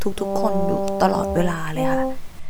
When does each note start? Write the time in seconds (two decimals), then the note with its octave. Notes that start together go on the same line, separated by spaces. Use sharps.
0.18 G3
1.76 C4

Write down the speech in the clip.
ทุกๆ คนอยู่ตลอดเวลาเลยค่ะ